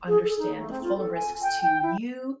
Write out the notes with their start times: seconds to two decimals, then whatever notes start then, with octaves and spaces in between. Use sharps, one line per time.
0.07 G#4
0.23 A4
0.38 D#4
0.55 A3
0.70 C4
0.83 F4
0.97 A4
1.14 G#5
1.42 G5
1.62 G5
1.82 E4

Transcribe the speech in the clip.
understand the full risks to you